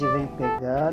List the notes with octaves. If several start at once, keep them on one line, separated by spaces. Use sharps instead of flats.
D5
A4